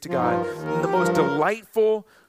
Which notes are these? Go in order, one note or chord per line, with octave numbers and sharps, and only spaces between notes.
G2 F3 F4
D#4
F4
A#4
D#2 D#3
A#4
G4
G2 F3 A#4
A#4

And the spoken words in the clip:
to God, and the most delightful